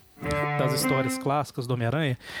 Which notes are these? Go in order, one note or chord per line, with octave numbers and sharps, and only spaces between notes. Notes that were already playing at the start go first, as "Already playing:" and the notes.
D3
C4